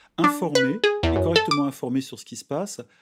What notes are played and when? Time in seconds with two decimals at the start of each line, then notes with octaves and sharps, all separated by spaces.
0.24 D4
0.55 B4
0.84 G#4
1.03 E2
1.16 F#2
1.36 A4
1.51 D6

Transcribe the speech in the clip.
informées et correctement informées sur ce qui se passe,